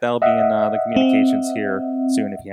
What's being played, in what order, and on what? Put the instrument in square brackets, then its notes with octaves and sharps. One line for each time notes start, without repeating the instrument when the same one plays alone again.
[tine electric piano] D#5 E5 F#5
[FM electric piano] C4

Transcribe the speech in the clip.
That'll be in uh, the communications here soon if you